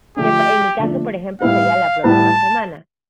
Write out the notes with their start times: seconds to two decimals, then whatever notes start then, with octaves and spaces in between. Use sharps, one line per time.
0.17 D3 F3 A3 D4 G4
0.79 D3 F3 A3 D4
1.41 A2 G3 B3 E4 B4 F5
2.04 A2 G3 B3 E4 B4 A5